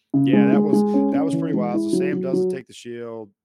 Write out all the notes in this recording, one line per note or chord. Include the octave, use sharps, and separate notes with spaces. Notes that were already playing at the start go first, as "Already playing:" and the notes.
C#3
G#3
G#3
G#3
C#4
C#4
E3
G#3
E4
F#3
F#3
F#3